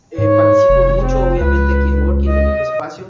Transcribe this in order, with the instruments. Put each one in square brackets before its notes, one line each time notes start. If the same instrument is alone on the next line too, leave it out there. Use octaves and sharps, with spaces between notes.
[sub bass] G#2 [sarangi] C#5
[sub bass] F1
[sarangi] C4
[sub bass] C#2 [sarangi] B4
[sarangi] D#5